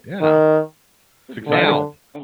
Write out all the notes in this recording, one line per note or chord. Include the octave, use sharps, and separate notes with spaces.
D#3
D3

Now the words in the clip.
Yeah. It's exciting. Now,